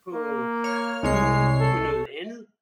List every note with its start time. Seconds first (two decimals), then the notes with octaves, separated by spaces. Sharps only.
0.14 A#3
0.64 C#5 F6
1.03 C2 G#3 C#5 C7
1.60 A4